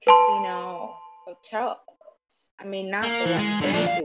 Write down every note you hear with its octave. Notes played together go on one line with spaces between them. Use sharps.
B4 A5 C6
A#3
E3
G#3
D3 G3
F3 D4
F5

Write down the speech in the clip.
casino hotel I mean, not the like fancy